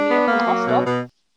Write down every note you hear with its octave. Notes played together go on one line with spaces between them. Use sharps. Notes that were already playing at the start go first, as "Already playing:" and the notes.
Already playing: D4
B3
A#3
F#3
B2
B2